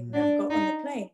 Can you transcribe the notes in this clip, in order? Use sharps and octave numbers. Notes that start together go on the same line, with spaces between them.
D4
D#4